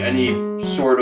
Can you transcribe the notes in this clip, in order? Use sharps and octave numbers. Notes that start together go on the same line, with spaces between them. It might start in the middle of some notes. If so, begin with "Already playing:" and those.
Already playing: G2
G#3
F#3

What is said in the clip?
any sort